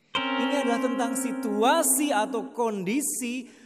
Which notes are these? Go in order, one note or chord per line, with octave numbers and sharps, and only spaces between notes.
C4 C#4 A#4 C5